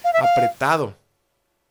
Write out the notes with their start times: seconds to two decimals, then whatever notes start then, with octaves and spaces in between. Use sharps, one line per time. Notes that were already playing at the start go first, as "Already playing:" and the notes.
0.04 F5
0.13 E5
0.22 F5